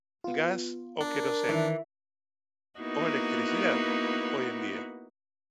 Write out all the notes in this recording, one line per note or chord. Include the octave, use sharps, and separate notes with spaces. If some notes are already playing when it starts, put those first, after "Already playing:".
B3 F4
D4 A#4
D#3 E3
A#3 B3 D#4 E4 F#4